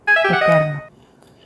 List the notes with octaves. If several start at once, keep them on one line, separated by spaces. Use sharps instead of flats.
G#5
E5
G4
F#5
D#5